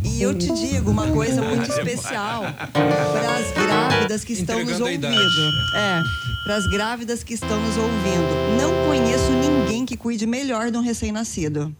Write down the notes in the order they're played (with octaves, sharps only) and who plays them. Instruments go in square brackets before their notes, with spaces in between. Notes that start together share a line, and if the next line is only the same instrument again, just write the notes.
[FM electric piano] C2
G3
F3
E4
F#2
G#2
D#4
D3
C4
A4
A#3
D5
[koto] D3 D#3 F3
D4
C#5
D#4 F#4 A4
D#3 F#3 E5
A#4 B4 G#5 A5
[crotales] F6 F#7
[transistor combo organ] E2 C4
[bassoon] C3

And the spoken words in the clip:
E, e eu te digo uma coisa muito especial para as grávidas que estão nos ouvindo. É, para as grávidas que estão nos ouvindo. Não conheço ninguém que cuide melhor de um recém-nascido.